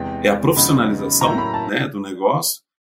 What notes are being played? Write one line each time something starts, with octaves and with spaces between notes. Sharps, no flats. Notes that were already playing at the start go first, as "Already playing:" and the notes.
Already playing: E2 C3 E3 G#3 G5
E2 C#3 F#3 B3 D#4 B5
A2 F#3 A#3 C#4 E4 A#5
B5
A5